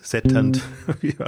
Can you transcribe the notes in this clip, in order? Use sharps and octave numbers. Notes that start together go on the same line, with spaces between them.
C3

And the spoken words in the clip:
setternd, wie